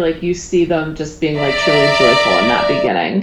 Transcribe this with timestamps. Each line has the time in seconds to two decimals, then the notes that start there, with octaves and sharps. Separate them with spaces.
1.37 D5 E5 A#5